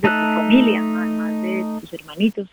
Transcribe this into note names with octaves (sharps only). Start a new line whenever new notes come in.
A3 D#4 A5 E6 F#6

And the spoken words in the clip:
de tu familia, además de tus hermanitos,